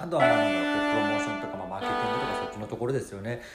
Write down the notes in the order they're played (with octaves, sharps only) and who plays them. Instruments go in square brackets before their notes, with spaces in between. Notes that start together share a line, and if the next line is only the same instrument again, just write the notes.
[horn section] D4 [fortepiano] E5 F#5
[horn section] G3 A3 B3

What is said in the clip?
あとはまあなんだろうこうプロモーションとかまあマーケティングとかそっちのところですよね。